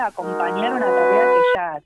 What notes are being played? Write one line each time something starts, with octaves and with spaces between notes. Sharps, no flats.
G#3 D#4 F#4 A#4
G#3 C#4 F#4 B4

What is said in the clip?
acompañar una tarea que ya